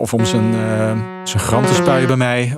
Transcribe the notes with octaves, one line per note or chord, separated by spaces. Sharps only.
F#3
G#3
F#3
F3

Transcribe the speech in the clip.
Of om zijn, uh, zijn gram te spuien bij mij.